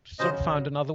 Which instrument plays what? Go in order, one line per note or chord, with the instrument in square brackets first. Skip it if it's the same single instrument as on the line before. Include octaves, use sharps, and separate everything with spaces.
[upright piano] C#3 F#3 C#4 F#4 [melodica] C5 D#5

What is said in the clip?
sort of found another